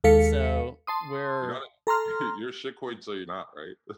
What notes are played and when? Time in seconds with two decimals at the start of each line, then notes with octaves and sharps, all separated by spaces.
0.04 D#2 G#3 A4 F5 B6 C#7
0.87 A5 C6 D#6
1.87 A4 A#5 C6 F6